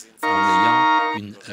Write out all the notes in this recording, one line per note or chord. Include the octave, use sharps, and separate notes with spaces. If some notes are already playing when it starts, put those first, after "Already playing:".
D#4 A#4 F5 A#5 C#6